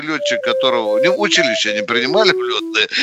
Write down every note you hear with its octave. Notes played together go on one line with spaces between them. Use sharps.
D5
C5
C5
E4
E5
C5
A#4
F#4
E4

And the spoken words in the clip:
летчик, которого... Не, училище не принимали в летные,